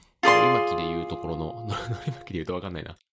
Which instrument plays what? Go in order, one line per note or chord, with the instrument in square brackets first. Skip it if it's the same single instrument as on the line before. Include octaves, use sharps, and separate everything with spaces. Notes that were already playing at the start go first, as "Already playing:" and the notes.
[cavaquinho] F4 G#4 D5 C6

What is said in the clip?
海苔巻きで言うところの、 海苔巻きで言うとわかんないな。